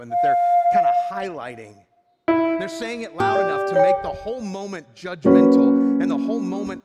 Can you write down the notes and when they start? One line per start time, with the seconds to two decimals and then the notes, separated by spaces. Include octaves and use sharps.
0.12 F5
2.28 E4
3.20 G4
3.35 D5
3.76 C#5 G5
5.24 F#3 A#3 C#4 F#4 B4